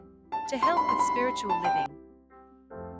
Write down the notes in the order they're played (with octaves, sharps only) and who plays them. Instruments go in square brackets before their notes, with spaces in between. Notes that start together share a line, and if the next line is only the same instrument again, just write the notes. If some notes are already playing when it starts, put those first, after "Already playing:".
[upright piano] A5
C6
B5
C6
B5
A5
G5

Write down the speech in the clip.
to help with spiritual living.